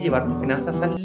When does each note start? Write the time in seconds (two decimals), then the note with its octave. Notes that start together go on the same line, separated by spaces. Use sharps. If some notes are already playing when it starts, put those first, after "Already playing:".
Already playing: D3 F#3
0.09 E2
0.25 B2
0.41 G3
0.57 B3
0.73 E3